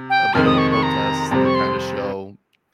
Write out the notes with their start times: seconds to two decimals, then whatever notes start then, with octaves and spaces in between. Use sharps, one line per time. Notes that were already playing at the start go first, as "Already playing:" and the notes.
Already playing: C3
0.10 G5
0.34 F2 C3 D#3 G#3 F6
0.46 D#6
0.58 C#6
0.71 C#6
0.83 A#5
1.30 F2 C3 G3 C4 A#5
1.45 C#6
1.55 C6